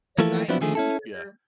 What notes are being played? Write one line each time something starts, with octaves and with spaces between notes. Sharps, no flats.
E3 F3 A3 A#3 E4 A4
F3 F#3 B3 C4 D4 E4
D#3 F3 A3 G#4
C#4 E4 A4